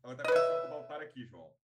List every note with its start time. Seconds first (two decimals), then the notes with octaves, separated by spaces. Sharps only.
0.24 D#5
0.28 B4
0.32 C#5
0.36 E5